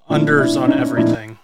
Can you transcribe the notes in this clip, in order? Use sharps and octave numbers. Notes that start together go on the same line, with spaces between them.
A#2 F3 A3 C4 D4 E4
D4 E4
C#4 D#4
A#2 F3 A3 C4 D4 E4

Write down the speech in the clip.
unders on everything.